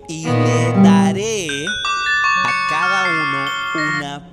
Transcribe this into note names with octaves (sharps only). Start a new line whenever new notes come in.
A#2 D#3 B3
G3 G4
G6
F#6
D6
A6
C#6
C#7
F6
C7
G7
A#6